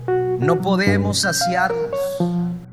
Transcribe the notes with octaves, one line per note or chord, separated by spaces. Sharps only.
F#4
F#4
F#3
G2
G6
F5
A#4
C#5
F3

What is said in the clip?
No podemos saciarnos